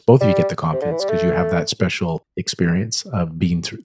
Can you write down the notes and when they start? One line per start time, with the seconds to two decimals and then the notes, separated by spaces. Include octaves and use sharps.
0.21 G3
0.73 C3
0.82 D3
0.91 E3
1.00 G3
1.09 A3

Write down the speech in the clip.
Both of you get the confidence because you have that special experience of being through